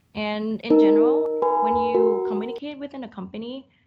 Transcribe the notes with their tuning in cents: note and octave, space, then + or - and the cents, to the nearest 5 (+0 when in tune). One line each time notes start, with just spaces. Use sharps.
D#4 +0 A#4 +5
B4 -30 G#5 +0 B5 +45
F#4 +20 A#4 +0